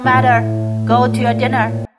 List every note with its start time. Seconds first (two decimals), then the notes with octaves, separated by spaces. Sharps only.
0.04 A#2
0.10 A2
0.89 A#2